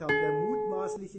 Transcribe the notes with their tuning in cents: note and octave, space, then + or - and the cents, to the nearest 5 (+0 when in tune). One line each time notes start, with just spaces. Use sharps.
G#4 +45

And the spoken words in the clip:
haben. Der mutmaßliche